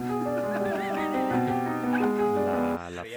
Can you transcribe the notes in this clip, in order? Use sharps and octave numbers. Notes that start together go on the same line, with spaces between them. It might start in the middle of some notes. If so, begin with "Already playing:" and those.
Already playing: B2
G#4
D4
G#3
G3
G3
D#4
C4
B2
G4
D#4
B3
G#3
G#4
D4
B3